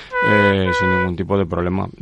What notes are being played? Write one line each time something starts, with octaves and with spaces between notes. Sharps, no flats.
B4
B4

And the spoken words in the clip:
eh, sin ningún tipo de problema.